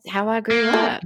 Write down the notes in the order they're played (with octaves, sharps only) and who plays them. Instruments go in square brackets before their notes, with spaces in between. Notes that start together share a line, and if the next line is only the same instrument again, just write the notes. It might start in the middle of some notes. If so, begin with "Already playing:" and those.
[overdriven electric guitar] A#3
[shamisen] A3